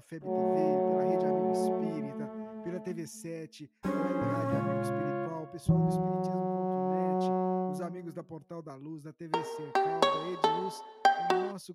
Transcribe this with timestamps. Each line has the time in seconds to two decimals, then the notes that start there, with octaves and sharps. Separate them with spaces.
0.25 F#3 A3
3.84 F#3 G3 C#4 D4 G#4 C5
4.22 A#2
4.52 C#3 G#3 F4 C#5
5.69 E3 F#3
9.34 A#4
9.75 G4
10.02 C#5
10.44 A4
11.05 G5
11.30 F#4